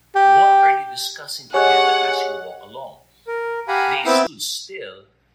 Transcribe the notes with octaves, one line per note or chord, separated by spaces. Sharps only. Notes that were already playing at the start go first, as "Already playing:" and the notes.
G4
G4 G#4 C#5 D#5 F#5 G#5 C#6 F#6
A#4
G4 F5 F#5 G#5 A#5 B5
B3 C4 E4 E5 G5